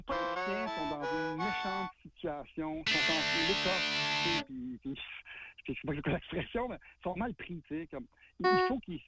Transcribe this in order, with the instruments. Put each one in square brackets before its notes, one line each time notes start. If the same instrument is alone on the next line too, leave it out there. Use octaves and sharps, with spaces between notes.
[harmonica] E3 F4 C5
F#3 C#5 F#5
E4 A5
B4 G#5
F#5 A5 C#6
[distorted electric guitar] A3 D4
[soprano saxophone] F#4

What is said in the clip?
politiciens sont dans une méchante situation, sont en l'écorce puis, puis je sais pas l'expression, mais ils sont mal pris, tu sais, comme, il faut qu'ils